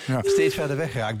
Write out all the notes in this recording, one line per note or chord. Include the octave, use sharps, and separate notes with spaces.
G4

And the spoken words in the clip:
Steeds verder weggeraakt.